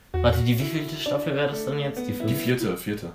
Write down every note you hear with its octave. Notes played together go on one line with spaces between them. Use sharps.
E2 F#4
E4
D4
A3
B3
E4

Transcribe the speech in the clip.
Warte, die wievielte Staffel wäre das dann jetzt? Die fünfte? Die vierte, vierte.